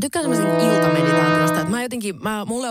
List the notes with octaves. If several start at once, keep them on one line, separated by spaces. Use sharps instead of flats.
E3 D#4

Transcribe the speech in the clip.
tykkään semmoisesta niinku iltameditaatiosta, että mä jotenkin, mä, mulle